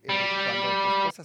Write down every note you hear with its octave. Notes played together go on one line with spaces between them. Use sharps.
G3